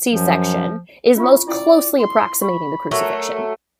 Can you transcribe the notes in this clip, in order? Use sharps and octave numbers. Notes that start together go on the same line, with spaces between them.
F#2 F3
C#4 E4 F4 C#6
E4 D5 G5
C6
B5 C#6
F#3 A3 A#4 C#6